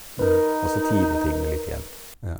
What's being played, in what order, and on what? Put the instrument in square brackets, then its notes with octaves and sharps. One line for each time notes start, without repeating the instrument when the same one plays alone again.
[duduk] D#4 [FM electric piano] A#4 B4